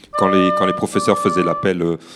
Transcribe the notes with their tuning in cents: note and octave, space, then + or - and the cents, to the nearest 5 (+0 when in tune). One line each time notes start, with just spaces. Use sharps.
D5 +35
D5 -15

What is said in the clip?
quand les, quand les professeurs faisaient l'appel euh,